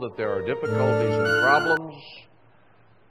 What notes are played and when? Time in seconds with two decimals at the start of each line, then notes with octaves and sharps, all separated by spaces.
0.16 A#4
0.64 A2 D4 A4 F6
1.25 F4 F#6